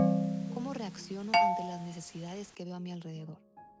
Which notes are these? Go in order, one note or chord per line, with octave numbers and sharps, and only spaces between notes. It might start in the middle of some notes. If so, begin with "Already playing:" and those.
Already playing: E3 G3 C4 D5 F5
F5 A5